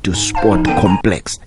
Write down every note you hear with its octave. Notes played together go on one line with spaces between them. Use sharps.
G#2
C5 F5 A5
F3 D#4
D3 B3 D4 G5 G6 D#7
G#5 A#5